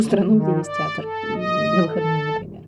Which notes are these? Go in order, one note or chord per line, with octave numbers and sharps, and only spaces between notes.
D#3
D5
A4
D#5
A4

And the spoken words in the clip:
страну, где есть театр, и на выходные, например.